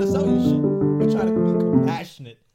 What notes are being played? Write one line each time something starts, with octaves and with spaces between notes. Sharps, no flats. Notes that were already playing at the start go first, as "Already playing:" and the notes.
Already playing: G3
F2
B3
D3
G3
D3
A3
A3
F3
A3
C3